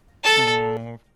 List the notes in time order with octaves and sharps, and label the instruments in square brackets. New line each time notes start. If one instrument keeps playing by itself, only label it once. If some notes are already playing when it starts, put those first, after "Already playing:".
[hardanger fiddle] A4 [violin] A5